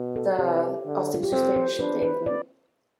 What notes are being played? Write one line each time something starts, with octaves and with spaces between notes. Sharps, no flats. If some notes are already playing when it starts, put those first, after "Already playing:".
Already playing: B2
A4
C3 G4
D3
F4
G4
C4 A4
C5
D4 B4
B4
D5